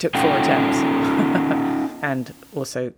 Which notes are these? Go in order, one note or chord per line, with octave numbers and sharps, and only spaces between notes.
C#4 D#4 F4 A4 F#5 G5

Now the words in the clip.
took four attempts, and also